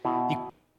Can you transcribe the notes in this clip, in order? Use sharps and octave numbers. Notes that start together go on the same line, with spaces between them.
B2 E4